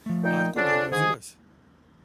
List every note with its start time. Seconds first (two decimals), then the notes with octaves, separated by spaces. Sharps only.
0.06 F3 A3
0.24 A#2 D#4 G5
0.56 D3 C#4 D4 F4 A4 C5
0.91 G#2 D3 D#3 G#4